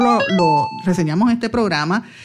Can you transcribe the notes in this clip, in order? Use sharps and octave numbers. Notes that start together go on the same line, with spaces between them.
G5
G#5
C#5
E5
A5